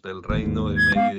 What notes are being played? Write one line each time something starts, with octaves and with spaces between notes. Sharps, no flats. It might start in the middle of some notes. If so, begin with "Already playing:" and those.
E1 A1 D#2
D#2 G#2
G#6
G#3 A3 B3 F5